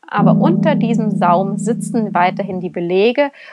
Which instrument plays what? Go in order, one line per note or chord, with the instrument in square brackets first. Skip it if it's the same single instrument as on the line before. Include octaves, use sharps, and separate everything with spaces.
[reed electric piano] E3 G3 A3 B3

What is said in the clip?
Aber unter diesem Saum sitzen weiterhin die Belege